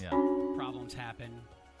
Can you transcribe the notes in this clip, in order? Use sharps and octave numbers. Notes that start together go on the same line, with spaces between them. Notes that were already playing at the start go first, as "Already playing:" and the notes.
C#4 D4 F#4 C#5 G#5 B5